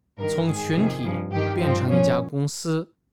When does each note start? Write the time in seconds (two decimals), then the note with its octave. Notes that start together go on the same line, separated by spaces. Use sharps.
0.18 G2 D#3 A#4
0.47 G#2 D#3 G#4
0.75 F2 C3 D#3
1.03 G2 F3
1.31 G2 D#3 G4
1.60 G2 F3 C4
1.88 A#2 F3 C#4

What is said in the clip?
从群体变成一家公司，